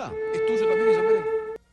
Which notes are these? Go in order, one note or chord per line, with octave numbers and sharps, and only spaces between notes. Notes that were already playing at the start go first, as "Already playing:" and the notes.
A4